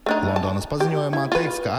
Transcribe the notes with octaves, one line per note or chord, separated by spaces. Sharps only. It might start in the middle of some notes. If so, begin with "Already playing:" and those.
A3 D4 D#4
A5
G4
E4
F4 B4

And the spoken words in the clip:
Londonas paziņojumā teikts, ka